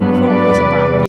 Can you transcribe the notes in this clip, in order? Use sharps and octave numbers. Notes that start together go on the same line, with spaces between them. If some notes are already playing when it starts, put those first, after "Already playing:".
Already playing: G2 F#3 B3
B4 D5
E2 C3 G3